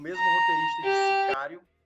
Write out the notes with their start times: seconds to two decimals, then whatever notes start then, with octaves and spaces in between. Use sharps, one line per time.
0.15 A#5
0.84 G4